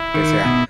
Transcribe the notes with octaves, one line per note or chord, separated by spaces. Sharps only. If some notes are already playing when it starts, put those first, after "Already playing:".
Already playing: E4
D#3
B2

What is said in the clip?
sea.